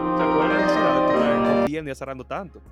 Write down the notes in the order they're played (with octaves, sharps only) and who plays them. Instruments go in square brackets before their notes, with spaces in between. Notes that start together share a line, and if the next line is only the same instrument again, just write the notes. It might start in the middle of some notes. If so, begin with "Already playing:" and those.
Already playing: [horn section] F3 C4 D#4 G4 [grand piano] A#4
[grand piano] A#4
A#4
C5
D5
D#5
D5
D#5
[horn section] A#2 G3 A#3 [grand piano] D#5
[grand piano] D5